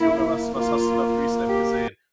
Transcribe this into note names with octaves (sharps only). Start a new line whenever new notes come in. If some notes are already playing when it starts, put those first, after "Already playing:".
Already playing: A#3 E4
A#3 F4
G4